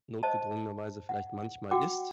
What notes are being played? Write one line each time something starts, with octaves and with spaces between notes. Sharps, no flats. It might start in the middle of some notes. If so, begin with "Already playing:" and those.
C5 D#5 A5
F#5
F#4 F#5 G5 D6